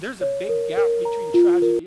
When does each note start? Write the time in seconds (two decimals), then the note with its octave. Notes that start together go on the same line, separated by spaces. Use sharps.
0.21 C#5
0.49 A#4
0.77 A#4
1.05 A#5
1.34 F4
1.62 A#4